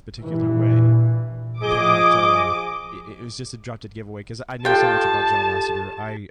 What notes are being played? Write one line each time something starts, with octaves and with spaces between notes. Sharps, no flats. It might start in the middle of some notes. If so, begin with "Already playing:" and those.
G2 A#2 E3
F3 G#4 D#5 D6
F4 G4 A4 G5 A5